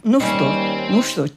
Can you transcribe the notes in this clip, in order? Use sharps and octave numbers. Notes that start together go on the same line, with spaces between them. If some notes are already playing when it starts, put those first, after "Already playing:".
D#2 G3 C4 C#4 D#4